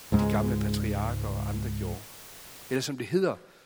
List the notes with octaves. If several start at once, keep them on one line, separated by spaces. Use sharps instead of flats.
C#2 G#2 G#3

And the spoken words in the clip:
de gamle patriarker og andre gjorde. Eller som det hedder,